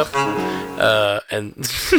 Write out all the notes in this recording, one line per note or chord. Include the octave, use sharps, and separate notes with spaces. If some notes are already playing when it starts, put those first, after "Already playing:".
C#3
G#2
F#2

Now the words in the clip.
of makeup, uh, and